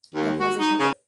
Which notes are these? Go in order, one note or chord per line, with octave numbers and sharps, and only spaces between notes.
D#2
F#4
D#4
C#3